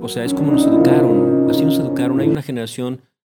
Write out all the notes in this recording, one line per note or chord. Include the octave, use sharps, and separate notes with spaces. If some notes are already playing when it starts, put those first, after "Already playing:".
Already playing: F#3 A#3
C#4
D4
D#4
E4
C3 F3 A#3 D#4 F4
C#4 D#4
C#4 D#4
C#4
A2 E3 A3 D4